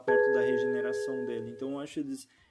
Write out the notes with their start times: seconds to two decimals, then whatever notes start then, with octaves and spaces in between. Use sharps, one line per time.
0.08 G#4 B4 A5 G#6